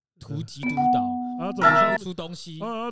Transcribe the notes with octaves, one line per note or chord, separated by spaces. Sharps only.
B3
F#5
A#4 E5 A5